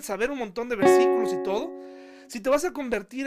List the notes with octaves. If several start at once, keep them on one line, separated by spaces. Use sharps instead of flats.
C#4 F#4